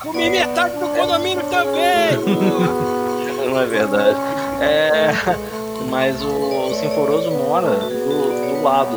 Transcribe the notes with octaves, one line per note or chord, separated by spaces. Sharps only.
B3 D5
D4
D4 C#5
G#4
C#4 G#4
F#4
A3 E4
E4
B3
E4
G#4
F#4
C#4
C#5
B4
A3 A4
G#3
A3
A4
B4
D5
A3 C#5
C#5
D5
C#5
B3 B4
A3
F#4
B3 G#4
F#4
D5
C#5
B4
C#5